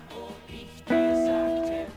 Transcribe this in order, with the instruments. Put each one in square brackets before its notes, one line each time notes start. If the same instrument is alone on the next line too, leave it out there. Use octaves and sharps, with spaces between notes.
[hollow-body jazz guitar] B3 E4